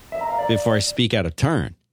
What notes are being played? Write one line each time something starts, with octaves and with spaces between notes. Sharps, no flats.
E5
A#5
F5
D5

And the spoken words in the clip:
before I speak out of turn.